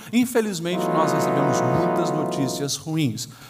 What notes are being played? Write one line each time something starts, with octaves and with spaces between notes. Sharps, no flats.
E3 F#3 A3 B3 D#4 F4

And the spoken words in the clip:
Infelizmente, nós recebemos muitas notícias ruins.